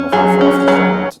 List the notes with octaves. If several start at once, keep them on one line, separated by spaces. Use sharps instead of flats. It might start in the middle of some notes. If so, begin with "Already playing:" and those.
Already playing: C#4
F#3 G#4
C#4
F#3